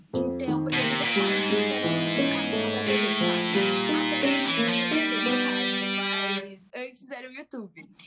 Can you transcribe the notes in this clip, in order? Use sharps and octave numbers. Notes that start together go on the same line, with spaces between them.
F2
D#3
B2
C3 A#3
A#2
G3
G#2
G#3
E3
C#4
A3
A2 G#3
F3
A#2 G3
D#4
C3 C#4
E3
A#3
F3
G3 D#4
B3